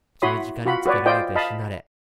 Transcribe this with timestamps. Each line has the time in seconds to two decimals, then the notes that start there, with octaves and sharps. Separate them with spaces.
0.22 E4 F#4 C#5 B5 C6 D#6
0.65 F4 F#4 B5
0.86 F#4 B4 C#5 D5
1.06 F4 C5 D5 D#5 G5
1.35 D#5 F5 A5 B5